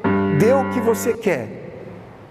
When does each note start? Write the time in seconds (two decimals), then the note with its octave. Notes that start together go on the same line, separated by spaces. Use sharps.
0.04 G2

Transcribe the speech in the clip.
dê o que você quer.